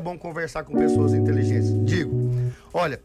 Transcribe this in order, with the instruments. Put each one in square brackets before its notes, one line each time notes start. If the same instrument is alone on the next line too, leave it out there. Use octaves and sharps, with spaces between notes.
[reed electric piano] A#3 D4 F#4
[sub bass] G#2
B2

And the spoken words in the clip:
bom conversar com pessoas inteligentes. Digo. Olha,